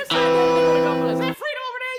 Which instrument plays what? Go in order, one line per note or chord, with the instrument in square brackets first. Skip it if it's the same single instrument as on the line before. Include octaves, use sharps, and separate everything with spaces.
[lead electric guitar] E3 C4 [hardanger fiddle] B4